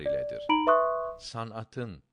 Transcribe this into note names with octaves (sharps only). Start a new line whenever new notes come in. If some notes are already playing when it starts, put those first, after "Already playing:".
D5
D#4 A#5 B5 D7 F#7
B4 E5 C6 C#6 D#6 F#6